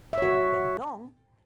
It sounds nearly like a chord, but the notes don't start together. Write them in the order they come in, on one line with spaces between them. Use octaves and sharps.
E5 C#5 F#4